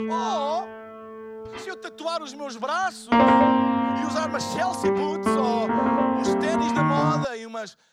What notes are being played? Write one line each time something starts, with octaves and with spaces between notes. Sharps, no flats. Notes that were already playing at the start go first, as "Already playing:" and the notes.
Already playing: A3
A#3
C4
A#3
C4
G3
A3
A#3
C4
A#3
C4
G3
A#3
D#3
D3